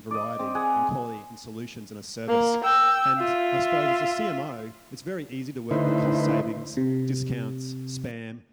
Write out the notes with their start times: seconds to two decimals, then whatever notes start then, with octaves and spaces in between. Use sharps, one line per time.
0.11 D5 D#5
0.39 C4
0.55 G#4 F#5
2.29 A#3
2.64 G5 E6
3.18 F4 E5
5.71 D3 A3 D#4 E4 B4 C5
6.77 C3